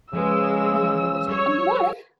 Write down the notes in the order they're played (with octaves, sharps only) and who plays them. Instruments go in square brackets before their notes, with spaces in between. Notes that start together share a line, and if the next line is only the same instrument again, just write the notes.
[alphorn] C#3 [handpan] F3 B4 [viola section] G#3 [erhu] E6
[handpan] G3 [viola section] C#5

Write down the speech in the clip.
benar gue baca eh, boleh